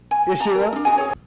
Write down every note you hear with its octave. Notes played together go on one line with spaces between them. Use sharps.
G#5
D5 A5 A#5
A#4
D4 D#4
F#4 G#4 D#5 G#5
G#4 C#5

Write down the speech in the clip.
Yeshua.